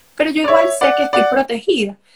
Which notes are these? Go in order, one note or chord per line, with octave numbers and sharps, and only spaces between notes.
D5
C#5 E5
D5 F#5
D5 F#5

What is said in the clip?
pero yo igual sé que estoy protegida.